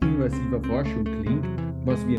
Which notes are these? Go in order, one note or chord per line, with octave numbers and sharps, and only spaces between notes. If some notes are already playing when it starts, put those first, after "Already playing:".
C#2 C#3 C#4
C4
C4
A3
A3
E2 C3 G#3
F#3
E3
G#3